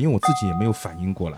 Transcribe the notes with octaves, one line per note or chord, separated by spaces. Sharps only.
F#5 D#6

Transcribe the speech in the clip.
因为我自己也没有反应过来。